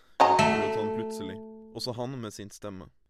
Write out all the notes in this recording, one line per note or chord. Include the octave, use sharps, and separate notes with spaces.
F#3 D#5 A#5
A3